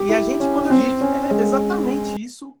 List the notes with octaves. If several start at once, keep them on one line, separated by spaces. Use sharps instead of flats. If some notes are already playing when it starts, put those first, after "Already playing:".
Already playing: G4
E4
C#4
C4
C#4
G#3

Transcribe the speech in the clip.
E a gente, quando a vídeo. gente. É exatamente isso.